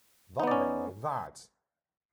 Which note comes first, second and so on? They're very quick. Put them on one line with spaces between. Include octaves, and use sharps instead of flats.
D#4 B3 D5 C#4